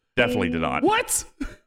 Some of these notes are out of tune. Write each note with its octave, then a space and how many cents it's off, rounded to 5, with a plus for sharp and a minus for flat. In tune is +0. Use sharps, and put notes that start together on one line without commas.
B3 -5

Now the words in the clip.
definitely did not. What?